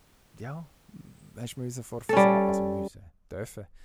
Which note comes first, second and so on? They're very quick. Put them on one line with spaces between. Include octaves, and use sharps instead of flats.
A4 C#4 G3